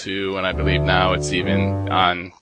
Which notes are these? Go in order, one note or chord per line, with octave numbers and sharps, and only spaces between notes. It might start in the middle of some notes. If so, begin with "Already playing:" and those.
D2
G2